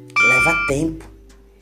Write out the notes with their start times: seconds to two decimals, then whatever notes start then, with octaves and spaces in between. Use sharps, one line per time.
0.16 D6 F6 D7